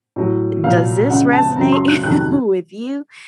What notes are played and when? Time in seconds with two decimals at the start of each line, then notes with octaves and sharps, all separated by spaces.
0.16 A2 F#3
0.64 C2 A#2 F#3 F5
1.10 C#2 C#3 F3 F#5
1.33 A5
1.56 F#2 C#3 F#3 A#5
1.72 C6
1.88 F#6
2.03 F2 C3 D#3 F#3 F#6